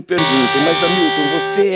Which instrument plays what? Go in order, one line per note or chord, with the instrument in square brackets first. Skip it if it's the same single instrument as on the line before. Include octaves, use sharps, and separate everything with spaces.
[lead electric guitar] G4 C#5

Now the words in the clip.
perguntam, mas Hamilton, você